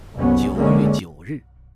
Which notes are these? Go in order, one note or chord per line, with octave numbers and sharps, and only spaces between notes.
F#1 C2 B3 C#4
D3 G#3 A#3 C#4